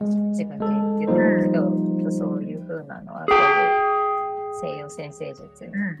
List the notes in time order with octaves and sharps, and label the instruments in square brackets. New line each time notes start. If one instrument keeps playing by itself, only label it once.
[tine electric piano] G#3
G#3 A4
F3 G3 A#3 D#4 C5
[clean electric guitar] G#4 G5